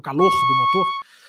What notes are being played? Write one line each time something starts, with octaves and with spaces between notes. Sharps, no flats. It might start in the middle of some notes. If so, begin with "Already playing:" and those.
C#6